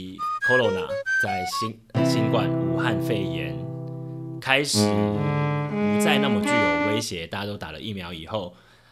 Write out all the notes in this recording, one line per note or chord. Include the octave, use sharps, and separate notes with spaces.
D#6
G#6
A#4
C#5
G6
F#5
C#6
C3 E3 E4
G#2
D3
G#3
D4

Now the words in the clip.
Corona 在新新冠武汉肺炎 开始不再那么具有威胁，大家都打了疫苗以后，